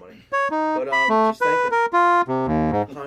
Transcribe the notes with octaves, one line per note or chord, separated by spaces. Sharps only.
C#5
D#4
B5
A3
B4
A#4
F4
C3
D#2
G#2